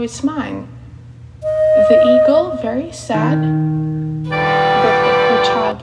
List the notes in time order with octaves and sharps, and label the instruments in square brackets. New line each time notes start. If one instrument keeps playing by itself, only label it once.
[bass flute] D#5
[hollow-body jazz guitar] D#3
[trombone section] F2 D3 G3 [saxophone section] G4 D5 [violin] B4